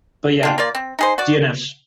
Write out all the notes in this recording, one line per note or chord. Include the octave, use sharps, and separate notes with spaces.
D4 F4 G4
A#3 F4 D5
C4
D#4 G#4 C5
F#4 D5